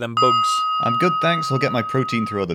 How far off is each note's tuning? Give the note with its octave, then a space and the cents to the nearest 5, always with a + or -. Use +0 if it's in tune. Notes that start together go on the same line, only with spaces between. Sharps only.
D#6 +25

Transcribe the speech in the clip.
them bugs." I'm good, thanks. I'll get my protein through other